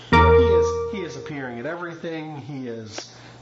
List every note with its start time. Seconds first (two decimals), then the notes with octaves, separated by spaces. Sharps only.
0.12 E2 A#4 D6